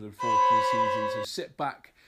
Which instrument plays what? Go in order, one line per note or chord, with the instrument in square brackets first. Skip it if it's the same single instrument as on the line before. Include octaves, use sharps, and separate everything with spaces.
[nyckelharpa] C5 C#5 [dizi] B5